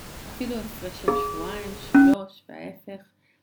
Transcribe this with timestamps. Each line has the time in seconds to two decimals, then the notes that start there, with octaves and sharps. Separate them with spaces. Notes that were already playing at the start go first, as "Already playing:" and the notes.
1.08 G#4
1.95 C#4